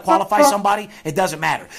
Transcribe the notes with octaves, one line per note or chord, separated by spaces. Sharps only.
E4
D4
C#4